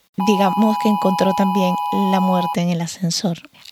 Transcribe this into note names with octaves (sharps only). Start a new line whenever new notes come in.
G#5 B5